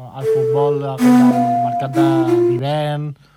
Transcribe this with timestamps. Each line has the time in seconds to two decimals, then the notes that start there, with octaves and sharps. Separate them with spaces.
0.22 A4
1.00 B3
1.33 F5
1.95 E4
2.27 F4